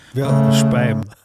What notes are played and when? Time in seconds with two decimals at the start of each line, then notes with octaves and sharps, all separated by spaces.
0.22 C#3 A3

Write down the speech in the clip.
Ja, Speim.